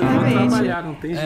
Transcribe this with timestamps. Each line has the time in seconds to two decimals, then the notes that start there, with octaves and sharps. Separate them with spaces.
0.02 C3
0.12 G#2
0.21 B2